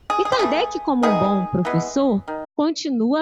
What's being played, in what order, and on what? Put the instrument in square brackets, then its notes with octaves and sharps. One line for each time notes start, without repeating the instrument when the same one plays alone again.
[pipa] G#4
G#4
G4
E3 A3 G#4
C3 D#3 G#3 B3 G#4
E3 G#3 B3
D#3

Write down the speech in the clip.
E Kardec, como um bom professor, continua